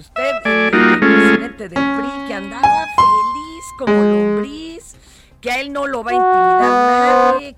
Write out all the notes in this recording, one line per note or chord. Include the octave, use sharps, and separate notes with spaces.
E5
A3 D5 G#5
G3 A#3 D#4 F4 F#4
G#3 A3 C#4 F4
C#4
G#5
C6
G#3
F#4
B3
C5